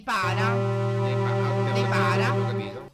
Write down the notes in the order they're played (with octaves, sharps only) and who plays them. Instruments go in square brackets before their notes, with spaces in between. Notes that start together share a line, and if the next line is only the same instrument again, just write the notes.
[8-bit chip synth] A#2 [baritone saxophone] G3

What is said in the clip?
para. Dei, pa- ah, abbiamo, dei capito, para, abbiamo capito.